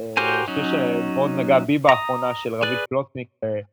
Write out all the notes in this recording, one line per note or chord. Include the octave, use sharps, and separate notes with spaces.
F#4 G4 A#4 C5 G#5
F#3 C#4 D#4
A#5 D#6
G#4 B4 D5